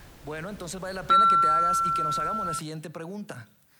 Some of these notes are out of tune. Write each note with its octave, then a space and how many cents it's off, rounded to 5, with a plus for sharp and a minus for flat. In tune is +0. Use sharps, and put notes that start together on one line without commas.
E6 +40